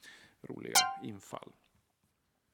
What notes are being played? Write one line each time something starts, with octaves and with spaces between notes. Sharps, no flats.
F#5 G5 C6 F6